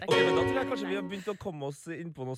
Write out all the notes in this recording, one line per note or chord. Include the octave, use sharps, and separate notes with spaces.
C#4 F#4 A#4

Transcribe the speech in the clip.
Ok, men Da tror jeg kanskje vi har begynt å komme oss inn på noe